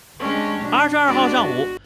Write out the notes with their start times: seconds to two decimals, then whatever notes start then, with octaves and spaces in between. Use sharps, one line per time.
0.21 G#3 C#4 D4 G4
0.60 B2 D4
1.07 G#3 B3 D4 F#4 G4 D5
1.40 F#4